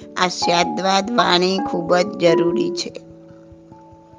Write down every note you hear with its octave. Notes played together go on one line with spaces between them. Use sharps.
G#5
C#6
D4
G#4
F4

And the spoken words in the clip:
આ સ્યાદવાદ વાણી ખૂબ જ જરૂરી છે.